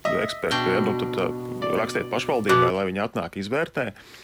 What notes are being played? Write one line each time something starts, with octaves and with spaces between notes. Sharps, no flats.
D#5 E5
B2 D4 G5
D5
B2 D6 F#6